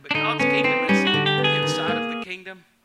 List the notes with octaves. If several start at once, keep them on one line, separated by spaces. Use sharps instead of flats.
D4
D3 D#4
B3 C#4
C4 D#4
G3 C#4
F#4
D3
G4
B3
G#4
D#3
A#3